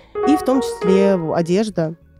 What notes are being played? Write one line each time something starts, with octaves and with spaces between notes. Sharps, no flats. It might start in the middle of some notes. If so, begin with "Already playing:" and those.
G#4
F#4
A#4
G#4
A#4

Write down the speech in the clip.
И в том числе одежда